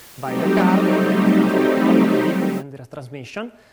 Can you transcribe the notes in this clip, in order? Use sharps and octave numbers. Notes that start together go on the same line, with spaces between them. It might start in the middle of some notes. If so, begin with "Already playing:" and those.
F#3 G3 A3 C4 D#4 G4